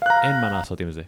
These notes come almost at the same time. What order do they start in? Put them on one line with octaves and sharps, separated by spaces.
F5 F#6 A#5